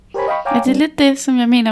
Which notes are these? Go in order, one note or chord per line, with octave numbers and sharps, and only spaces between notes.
G4 A#4 C5 C#5 G#5 B5
D#5 F5 G5 B5 C#6
C#5 F5 G5 G#5 A#5 D6
G3 B3 C#4 D4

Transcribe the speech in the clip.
ja, det er lidt det, som jeg mener.